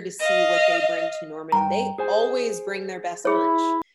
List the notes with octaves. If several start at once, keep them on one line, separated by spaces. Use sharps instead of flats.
D#5 F5
G2 G5 A#5
G#4 C5 G#5
E4 G#4 C#5